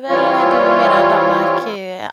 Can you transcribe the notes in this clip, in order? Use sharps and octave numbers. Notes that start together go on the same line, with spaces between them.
E3 G3 C4 F4 C#5